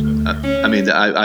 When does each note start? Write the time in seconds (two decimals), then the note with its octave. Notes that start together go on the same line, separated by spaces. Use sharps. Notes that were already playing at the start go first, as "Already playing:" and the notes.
Already playing: D2 D3 A3
0.44 C#4